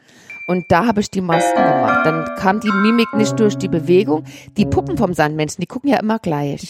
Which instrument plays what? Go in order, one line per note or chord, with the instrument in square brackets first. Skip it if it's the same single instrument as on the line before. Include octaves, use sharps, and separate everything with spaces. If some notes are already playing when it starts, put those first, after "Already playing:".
[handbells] D7
E4 F4 C5 D5 F5 G#5
B3 C#4 E5 F#5
B3 D5 D6 F6 D7
C6 E6 F6 G6 C#7
[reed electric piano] C3 C#4
D2 C#3